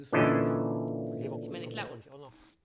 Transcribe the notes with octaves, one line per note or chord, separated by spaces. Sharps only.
A#2 D3 E3 C#4 D#5 A5